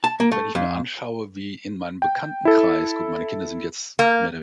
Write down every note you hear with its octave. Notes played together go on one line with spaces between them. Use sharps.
A5
A#3
A3
F2
G5
E4 A4
A#3